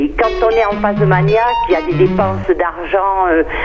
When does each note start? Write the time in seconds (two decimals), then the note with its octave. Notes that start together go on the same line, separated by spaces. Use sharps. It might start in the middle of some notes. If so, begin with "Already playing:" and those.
0.24 F#4
0.52 G5
0.72 G#3
0.96 D#3
1.13 D#3
1.28 B4
1.49 A#5
1.72 D#4
1.91 D3
2.06 F#3
2.20 G2